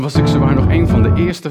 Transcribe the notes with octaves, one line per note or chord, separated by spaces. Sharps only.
D2 A#2 D3 E3
A#1 F#2
E1 F#2 A3